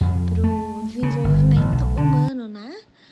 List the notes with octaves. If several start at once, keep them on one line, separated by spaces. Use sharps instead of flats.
F2
A3
C#3
G1
A1
B1
D3